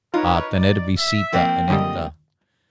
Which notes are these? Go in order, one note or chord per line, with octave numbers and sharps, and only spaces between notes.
D#4 F4 A#4 B4 C#5
D5
E5
F3 A#3 C4
F#2 D3 G3 D#5